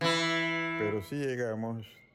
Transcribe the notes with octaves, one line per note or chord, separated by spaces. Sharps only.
E3 E4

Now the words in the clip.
pero sí llegamos